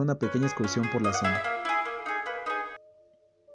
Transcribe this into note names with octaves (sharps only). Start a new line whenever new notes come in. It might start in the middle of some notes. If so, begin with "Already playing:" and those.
C#4 B4
G#4
C#4
G#4
A#3 D#5
F#5
E4 G#4 E5
E5
A#3
E4 G#4
A#3
D#4 G#4
A#3 B4
D#4 G#4 B4